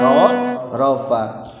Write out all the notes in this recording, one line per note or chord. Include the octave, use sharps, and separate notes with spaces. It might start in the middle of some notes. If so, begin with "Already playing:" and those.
Already playing: B3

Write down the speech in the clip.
ro ropa